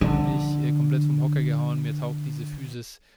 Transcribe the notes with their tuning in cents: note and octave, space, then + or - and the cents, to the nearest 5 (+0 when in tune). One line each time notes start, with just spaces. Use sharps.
D3 +10 F3 +0